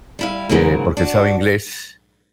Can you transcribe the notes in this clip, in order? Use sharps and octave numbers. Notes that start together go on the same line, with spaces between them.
G3 E4 F5
G#2 C#3 E3 F#3 A#3
D4 F#4